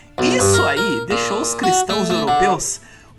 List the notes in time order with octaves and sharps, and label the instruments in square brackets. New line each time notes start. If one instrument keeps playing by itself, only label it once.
[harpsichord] B1
G2
A#4
A#4
A#2
F#4
A3
A3
D3